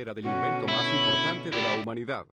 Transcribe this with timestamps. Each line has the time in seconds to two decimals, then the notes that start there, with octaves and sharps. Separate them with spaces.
0.23 B2 D3 C#4 F#4
0.68 E4 C#5
1.53 E4 G4 D5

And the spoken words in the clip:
era del invento más importante de la humanidad.